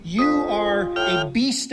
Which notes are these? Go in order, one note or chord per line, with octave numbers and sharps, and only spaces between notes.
F2 F4 D#6 B6
A2 G5 F6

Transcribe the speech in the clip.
you are a beast